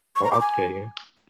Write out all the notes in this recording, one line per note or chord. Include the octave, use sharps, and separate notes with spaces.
C#6
A#5
D6
G#5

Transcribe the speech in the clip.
All Out kayaknya.